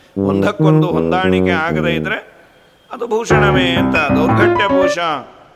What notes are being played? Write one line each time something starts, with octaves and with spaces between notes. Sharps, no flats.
G2
D#3
E2
F#2
D#2
D2
C3
C2
D#7
C2
A2
F4
B5
C#4
D5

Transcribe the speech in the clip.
ಒಂದಕ್ಕೊಂದು ಹೊಂದಾಣಿಕೆ ಆಗದೇ ಇದ್ದರೆ ಅದು ಭೂಷಣವೇ ಅಂತ, ದೌರ್ಘಟ್ಯ ಭೂಷ.